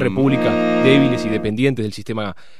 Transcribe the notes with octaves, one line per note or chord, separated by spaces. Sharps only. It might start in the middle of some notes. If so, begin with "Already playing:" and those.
F3 A#3 D#4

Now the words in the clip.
repúblicas débiles y dependientes del sistema